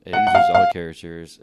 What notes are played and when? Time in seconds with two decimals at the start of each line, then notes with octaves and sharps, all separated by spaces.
0.13 F#5
0.27 F#5
0.35 F5
0.55 F5